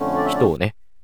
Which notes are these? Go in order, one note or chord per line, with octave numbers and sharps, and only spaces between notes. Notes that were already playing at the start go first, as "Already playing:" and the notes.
Already playing: F2 D3 A3 C#4
D5
E5
D5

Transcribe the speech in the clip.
人をね、